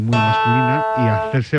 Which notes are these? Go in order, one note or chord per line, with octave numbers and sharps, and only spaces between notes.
A3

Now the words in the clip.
muy masculina y hacerse